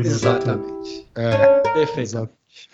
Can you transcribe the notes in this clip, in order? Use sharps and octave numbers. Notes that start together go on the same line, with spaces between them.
E4 G4
C#4 D4
A#4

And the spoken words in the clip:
Exatamente. É. Perfeitamente.